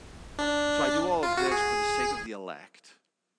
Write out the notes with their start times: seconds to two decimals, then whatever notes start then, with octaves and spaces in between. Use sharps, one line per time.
0.39 D4
1.23 F4
1.37 F#4
1.51 G#4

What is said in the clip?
So I do all of this for the sake of the elect,